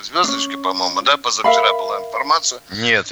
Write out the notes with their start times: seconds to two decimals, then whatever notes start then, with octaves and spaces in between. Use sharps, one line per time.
0.24 C#4 D4
1.44 A#4 E5 F5 B5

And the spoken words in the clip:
«Звездочки», по-моему, да, позавчера была информация. Нет,